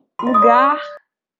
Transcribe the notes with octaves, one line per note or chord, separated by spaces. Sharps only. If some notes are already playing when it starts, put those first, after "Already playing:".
C6
D#5
D#6
D5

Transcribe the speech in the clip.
lugar